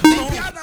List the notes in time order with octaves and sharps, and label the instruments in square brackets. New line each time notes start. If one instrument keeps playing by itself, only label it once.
[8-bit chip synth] D#4